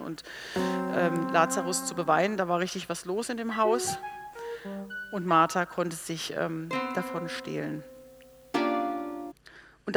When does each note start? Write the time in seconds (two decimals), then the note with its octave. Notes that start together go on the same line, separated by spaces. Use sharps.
0.56 F#3 C4
3.51 B6
3.64 F#4
3.87 G5
4.03 G#5
4.35 A#4
4.64 G3
4.90 F#6
5.28 A#5
6.71 B3 C4 C5
8.54 A#3 C#4 D4 F4 G4 D5